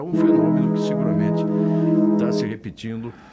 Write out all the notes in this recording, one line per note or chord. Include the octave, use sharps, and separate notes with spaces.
E3 G#3 D#4 E4